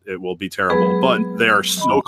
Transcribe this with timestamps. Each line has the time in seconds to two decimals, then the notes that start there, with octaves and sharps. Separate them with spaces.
0.70 F#3 G#3 B3 G#4 B4
1.78 D#3 D#5 B5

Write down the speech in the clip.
it will be terrible. But mm-hmm. they are so mm-hmm.